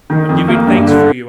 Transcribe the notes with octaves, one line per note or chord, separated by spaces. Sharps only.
D#3
F2
A#3
G2
D3